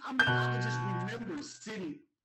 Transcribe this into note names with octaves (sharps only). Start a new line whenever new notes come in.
G6
B2 F#6